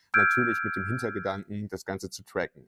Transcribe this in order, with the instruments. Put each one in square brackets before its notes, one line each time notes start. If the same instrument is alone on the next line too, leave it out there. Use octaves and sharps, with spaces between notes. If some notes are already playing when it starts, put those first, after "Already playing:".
[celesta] E6 F6 G6 G#6 D7